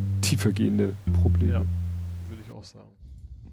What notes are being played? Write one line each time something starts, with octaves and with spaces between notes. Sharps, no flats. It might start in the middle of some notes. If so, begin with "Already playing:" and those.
Already playing: G2
F2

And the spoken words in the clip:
tiefergehende Probleme. Ja, würde ich auch sagen.